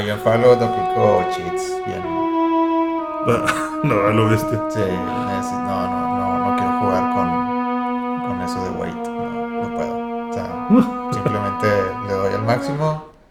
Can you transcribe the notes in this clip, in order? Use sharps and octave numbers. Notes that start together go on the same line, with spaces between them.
F#4
E4
D#4
B3
A#3
B3
C#4